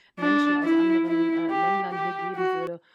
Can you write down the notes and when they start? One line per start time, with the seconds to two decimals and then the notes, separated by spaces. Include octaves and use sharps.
0.20 D4
0.63 E4
1.07 E4
1.50 G4
1.92 G4
2.36 F#4